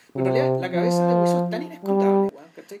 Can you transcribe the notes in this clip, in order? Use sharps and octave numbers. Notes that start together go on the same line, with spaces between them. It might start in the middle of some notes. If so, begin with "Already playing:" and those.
C3
F3
G3